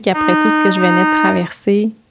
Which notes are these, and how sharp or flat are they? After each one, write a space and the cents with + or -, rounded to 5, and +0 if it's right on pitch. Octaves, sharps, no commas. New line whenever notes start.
D#4 -20
D#4 -15